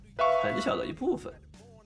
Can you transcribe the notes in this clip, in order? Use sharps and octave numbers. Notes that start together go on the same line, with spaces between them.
B4 E5 F5 C#6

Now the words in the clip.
很小的一部分。